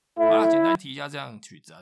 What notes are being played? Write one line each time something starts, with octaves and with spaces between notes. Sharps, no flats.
A2 A3 E4